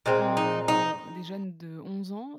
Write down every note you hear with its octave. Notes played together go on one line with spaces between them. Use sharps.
A#2 G#3 C4
D#4
D#4